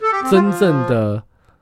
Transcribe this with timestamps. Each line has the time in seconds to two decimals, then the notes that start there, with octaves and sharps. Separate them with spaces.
0.01 A4
0.12 G4
0.22 C4
0.33 F4
0.44 F3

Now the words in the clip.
真正的